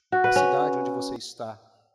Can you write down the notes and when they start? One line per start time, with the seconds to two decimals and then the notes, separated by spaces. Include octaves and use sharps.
0.12 F#4
0.24 B4
0.36 C#4